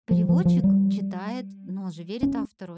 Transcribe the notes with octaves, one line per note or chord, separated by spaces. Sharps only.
F3
F3
F3
G3
C#4